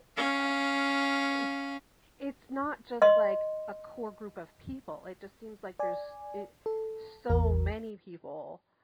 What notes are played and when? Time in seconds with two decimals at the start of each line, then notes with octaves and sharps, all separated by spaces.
0.17 C#4 F5
3.02 D#5 C6
5.79 D5 G#5
6.66 A4
7.30 A1 E2 A#4